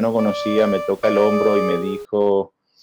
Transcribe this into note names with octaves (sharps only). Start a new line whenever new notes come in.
D5
D5
G#4